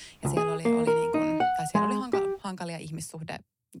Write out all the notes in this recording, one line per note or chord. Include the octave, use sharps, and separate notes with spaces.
C#2
G#4
A#3
A#4
D#4
F#5
G#3
G4